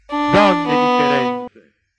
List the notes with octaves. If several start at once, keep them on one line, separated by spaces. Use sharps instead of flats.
D4
B3